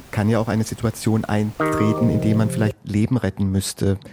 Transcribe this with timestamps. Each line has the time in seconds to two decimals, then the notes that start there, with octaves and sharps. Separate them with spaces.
1.60 D#3 G4
1.98 C3 F3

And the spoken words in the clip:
Kann ja auch eine Situation eintreten, in der man vielleicht Leben retten müsste.